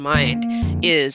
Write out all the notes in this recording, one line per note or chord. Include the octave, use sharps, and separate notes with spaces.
F2 D3 A#3
F2 D3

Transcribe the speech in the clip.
mind is